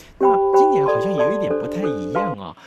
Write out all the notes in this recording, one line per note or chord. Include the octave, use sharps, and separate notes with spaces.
G4 C5 G5 B5
G4 C5 G5 B5
A4 D5 A5 C6
A4 D5 A5 C6
D4 A4 C5
D4 A4 C5
B4 F5 A5 C6